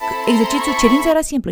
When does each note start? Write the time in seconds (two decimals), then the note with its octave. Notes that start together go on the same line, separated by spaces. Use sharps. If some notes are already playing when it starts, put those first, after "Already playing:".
Already playing: C4 E4 A4 A5 B5
0.25 A#5 C6
0.59 B5 C#6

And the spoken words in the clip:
Exercițiul, cerința era simplă.